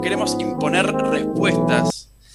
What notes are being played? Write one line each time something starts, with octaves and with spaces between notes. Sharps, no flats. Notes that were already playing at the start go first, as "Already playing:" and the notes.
Already playing: G#2 F3 G#3 B3
C#4
D#2 D#3 G#3 C4
C4
B1 A2 E3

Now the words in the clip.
Queremos imponer respuestas.